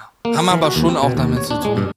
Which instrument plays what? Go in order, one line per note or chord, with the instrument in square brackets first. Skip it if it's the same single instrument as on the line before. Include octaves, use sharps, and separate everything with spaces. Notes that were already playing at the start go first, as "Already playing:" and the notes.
[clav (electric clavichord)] A#3
A#4
E3
F#4
D#2
C4
B2
D#2
C#5
D4
G#3
G2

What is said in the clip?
Haben aber schon auch damit zu tun.